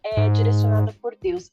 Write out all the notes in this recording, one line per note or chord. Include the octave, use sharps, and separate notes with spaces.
G#2